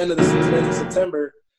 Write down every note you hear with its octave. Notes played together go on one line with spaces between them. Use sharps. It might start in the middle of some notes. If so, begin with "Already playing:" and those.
F1 F2 D#3 F#3 A#3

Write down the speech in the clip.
end of the season ends in September,